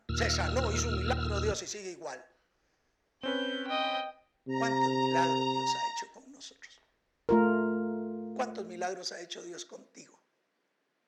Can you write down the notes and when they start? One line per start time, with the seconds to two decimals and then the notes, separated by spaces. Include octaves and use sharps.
0.09 D#2 A#2 E6 F6
3.23 C4 C#4 B4 G6
3.68 D#5 G5
4.48 C3 A#5
7.29 A3 F4 A#4